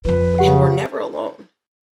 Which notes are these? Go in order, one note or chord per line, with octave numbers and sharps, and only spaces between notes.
F2 F3 B4
C#3 G4 F#5